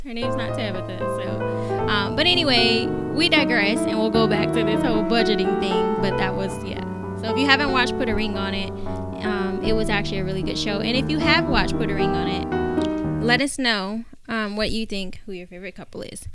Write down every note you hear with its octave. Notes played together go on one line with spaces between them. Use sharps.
A2 C5
A2 D#5
A2 D#5
G3 C5
A2
B4
A2
G4
E2 A4
A3
C3
A3 F#4
D#3
D#3
F#3 D#4
A3
E4
F#3
D#2 F#4
E4
D#3
E4
F#3
D#4
F#3 E4
A3 F#4
A3 G4
A3 A4
C2
B4
A3
G2
F#3
G2
F#3 A4
A3
F#4
A3
F#2
F#2
G3
F#2
F#2
F#4
G3
D#2 E4
D#2
D#2
D#3
A3
D#2
E2 E4
G3
D#3
E2 G4
D#3
E2 F#4
G3 D#4
D#2